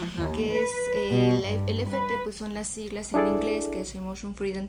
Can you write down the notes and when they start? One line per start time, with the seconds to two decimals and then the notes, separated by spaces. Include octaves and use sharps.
0.17 D#2
0.51 B4
1.11 B2
1.44 G2
1.91 B4
3.14 D4 E4 G#4 A4 D5